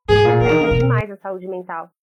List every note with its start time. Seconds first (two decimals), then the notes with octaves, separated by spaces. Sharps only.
0.09 G#2 G#4
0.25 A#2
0.40 C#3 A#4
0.50 D#3
0.61 C#3
0.71 B2